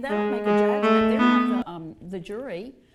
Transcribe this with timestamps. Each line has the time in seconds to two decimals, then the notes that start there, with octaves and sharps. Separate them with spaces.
0.10 G#3
0.46 G#3
0.83 A3
1.19 B3